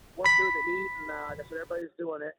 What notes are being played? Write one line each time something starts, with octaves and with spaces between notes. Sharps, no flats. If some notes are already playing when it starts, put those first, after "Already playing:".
B5 B6